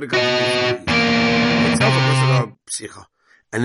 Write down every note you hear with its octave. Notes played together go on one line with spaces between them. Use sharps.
F#4 D#5
E2 A#3
C3